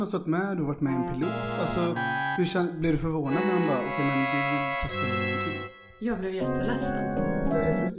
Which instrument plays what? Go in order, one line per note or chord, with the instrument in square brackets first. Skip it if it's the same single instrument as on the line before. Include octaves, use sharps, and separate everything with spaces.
[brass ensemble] F3
[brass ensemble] A#2 [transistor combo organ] G#3 E5 F5
[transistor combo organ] C#3 G#5 B5 [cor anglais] G5
[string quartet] G#3 D#4 F#4 B4 G#5 E6
C#5 E5 F5 B5 D#6
G2 F#4 C5 E5 E6 G#6
[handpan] C#3 B3 C4 F#4 C5 D#5
G#3 C#5 F#5
E3 G3 D4 A#4 C5 C#5
C#4 E5
F#3 A#3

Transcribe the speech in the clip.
har stått med, du har varit med i en pilot. Alltså, hur blev du förvånad när de bara, okej men vi vill testa det en gång till? Jag blev jätteledsen. Ja, jag,